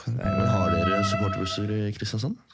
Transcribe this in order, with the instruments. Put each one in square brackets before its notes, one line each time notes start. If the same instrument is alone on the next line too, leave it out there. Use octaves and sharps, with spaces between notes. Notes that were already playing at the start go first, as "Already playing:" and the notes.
[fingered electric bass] G2 [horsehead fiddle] E5